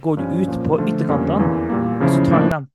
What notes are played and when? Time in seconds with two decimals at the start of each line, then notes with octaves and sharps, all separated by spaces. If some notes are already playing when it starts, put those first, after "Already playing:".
0.17 G2 F3 C#4
0.48 A#2 F3 A#3
0.78 D3 F3 A3 D4 F4
1.08 F2 D3 G3 A#3 C#4
1.39 E2 E3 A#3
1.70 A#2 G3 A#3
2.00 E2 C#3 F3 C#4 E4
2.31 A2 F3 A#3 D4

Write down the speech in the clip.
går du ut på ytterkantene, hvis du tar de